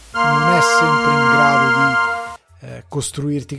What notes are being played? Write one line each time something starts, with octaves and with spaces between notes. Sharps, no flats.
A#3 C6 F6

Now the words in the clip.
non è sempre in grado di eh, costruirti.